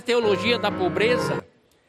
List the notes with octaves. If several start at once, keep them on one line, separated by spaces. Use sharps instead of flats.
A#4
G#2 F#3 C5
F#2 D#3 F#3
C5
C#3 F3 A#4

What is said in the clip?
teologia da pobreza,